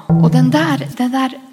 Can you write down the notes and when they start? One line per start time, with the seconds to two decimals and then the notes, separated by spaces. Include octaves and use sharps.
0.10 E3
0.27 D#3
0.45 C#3